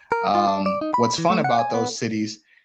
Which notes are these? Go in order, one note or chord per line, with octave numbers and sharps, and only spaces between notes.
A#4
F4
D4
D5
D#4
B5
E3
A3
F#5
G#5
B3